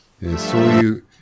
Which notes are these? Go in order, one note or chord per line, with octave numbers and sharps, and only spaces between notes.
G2 F3 A3 E5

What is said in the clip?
えーそういう